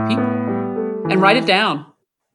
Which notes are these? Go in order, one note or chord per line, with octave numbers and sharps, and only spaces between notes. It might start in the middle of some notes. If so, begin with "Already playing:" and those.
Already playing: A2
B3
G3
A3
E3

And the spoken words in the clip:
people and write it down.